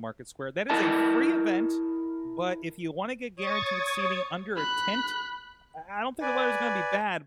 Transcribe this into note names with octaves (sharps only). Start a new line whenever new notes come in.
E4 A#4 D#5 A5
C#5 C#6 D#6 G#6 A6
B5 F#6
B4 D5 G#5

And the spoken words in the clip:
Market Square. That is a free event, but if you want to get guaranteed seating under a tent. I don't think the weather is going to be bad,